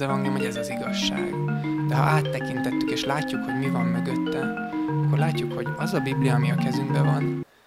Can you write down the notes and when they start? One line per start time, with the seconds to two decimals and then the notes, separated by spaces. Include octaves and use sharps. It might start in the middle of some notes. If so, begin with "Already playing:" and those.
0.09 G3
0.25 D4
0.40 A4
0.56 D5
0.71 A#3
0.87 G3
1.02 D4
1.17 F4
1.33 D3
1.48 A3
1.64 D#4
1.79 D3
1.95 D3
2.10 G4
2.25 C5
2.41 C4
2.57 C4
2.72 D#4
2.88 A4
3.03 C5
3.19 C4
3.34 A3
3.49 C4
3.65 F3
3.80 F3
3.96 C4
4.10 D#4
4.26 A#4
4.43 A3
4.57 A3
4.73 D#4
4.88 D3
5.03 D3
5.19 A#3
5.35 F4
5.51 C5
5.66 D#3
5.81 A3
5.97 C4
6.12 D3
6.28 D3
6.43 F3
6.58 A#3
6.74 D4
6.90 D3
7.04 C4
7.21 F4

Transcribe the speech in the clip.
evangélium, hogy ez az igazság. De ha áttekintettük és látjuk, hogy mi van mögötte, akkor látjuk, hogy az a Biblia, ami a kezünkben van,